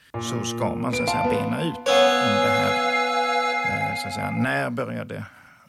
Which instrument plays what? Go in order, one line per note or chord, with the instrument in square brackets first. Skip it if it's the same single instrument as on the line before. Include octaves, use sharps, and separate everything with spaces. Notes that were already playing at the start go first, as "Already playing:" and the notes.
[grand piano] A#2
B3 D7
F5 A5 C6
B3
[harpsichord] B3 C#4 C#5 [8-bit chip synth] B4 E6 [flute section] F5 G#5